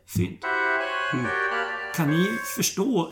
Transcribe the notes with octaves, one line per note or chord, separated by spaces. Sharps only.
E4 F#4 G4 C5 E5 F#5
C5 C#5 G#5 F#6
F#4 G4 A#4 C#5 D5 G5
A#3 G4 A5 B5 F6 F#6
D5
C5 C#5